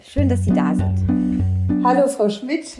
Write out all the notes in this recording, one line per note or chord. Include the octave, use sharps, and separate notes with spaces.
F#2
F#3 B3 D4
F#2
F#3 B3 D4
F#2
F#3 B3 D4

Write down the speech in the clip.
Schön, dass Sie da sind. Hallo, Frau Schmidt.